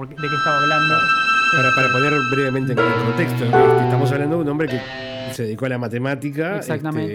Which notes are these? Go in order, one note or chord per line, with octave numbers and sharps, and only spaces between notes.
E6 G6
B2 E4 A#4 C#5
F#4 G4 A4 F#5
C5 E5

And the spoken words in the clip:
de qué estaba hablando. Para, para, este, poner brevemente en, contexto, este, estamos hablando de un hombre que se dedicó a la matemática, Exactamente.